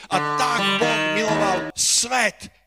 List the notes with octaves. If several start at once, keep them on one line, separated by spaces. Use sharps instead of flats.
D3
G3
D#3
D#2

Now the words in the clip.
A tak Boh miloval svet,